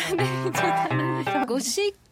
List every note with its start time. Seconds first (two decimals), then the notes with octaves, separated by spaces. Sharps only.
0.18 C3
0.55 E3 G3
0.90 C3
1.27 G3